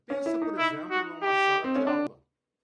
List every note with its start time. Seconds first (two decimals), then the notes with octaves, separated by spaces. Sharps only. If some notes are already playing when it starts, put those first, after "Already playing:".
0.10 C#4
0.26 E4
0.42 D#4
0.58 E4
0.90 F#4
1.23 G4
1.64 C4
1.75 C#4
1.87 D4